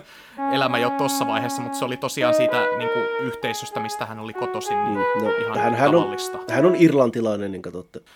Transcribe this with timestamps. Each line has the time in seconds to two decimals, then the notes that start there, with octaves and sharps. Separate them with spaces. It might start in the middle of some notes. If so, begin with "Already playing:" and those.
0.38 C#4
0.68 C#4
2.21 D#4
2.51 B4
2.82 A#4
3.43 G#4
3.73 G#4
4.35 F#4
4.66 G#4
4.96 B4
5.26 A#4
5.56 G#4
5.87 F#4
6.48 E4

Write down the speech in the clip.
elämä jo tuossa vaiheessa, mutta se oli tosiaan siitä niin kuin, yhteisöstä, mistä hän oli kotoisin, niin mm, no, ihan hän, tavallista. Hän on, hän on irlantilainen, niin katsotte.